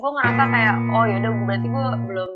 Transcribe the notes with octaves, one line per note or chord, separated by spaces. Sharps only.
A#2 B3